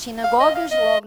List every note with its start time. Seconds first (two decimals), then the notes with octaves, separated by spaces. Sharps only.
0.23 F5
0.40 D#5
0.55 F5
0.71 D#5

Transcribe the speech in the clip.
sinagogas, logo